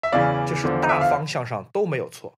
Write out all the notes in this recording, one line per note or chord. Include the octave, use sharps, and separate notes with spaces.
E5
E2 C#3 E3 D5 F5
E2 D3 F3
E5
F5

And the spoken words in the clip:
就是大方向上都没有错。